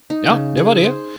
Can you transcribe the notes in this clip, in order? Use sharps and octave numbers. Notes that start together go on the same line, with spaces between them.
D#4
C#3
G#4
C5